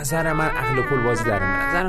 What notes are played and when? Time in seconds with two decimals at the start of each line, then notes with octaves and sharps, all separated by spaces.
0.09 A#4
0.30 A4
0.52 B4
0.62 A4
0.74 G4
0.85 D4
1.16 E4
1.24 D#4
1.32 D4
1.39 C#4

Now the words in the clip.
نظر من عقل کل بازی داره به نظر